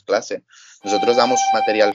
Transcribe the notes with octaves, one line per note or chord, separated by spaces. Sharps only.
G5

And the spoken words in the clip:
clase. Nosotros damos material